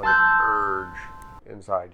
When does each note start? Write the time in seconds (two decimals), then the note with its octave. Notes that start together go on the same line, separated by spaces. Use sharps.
0.03 A5 C6 E6 F#6 G6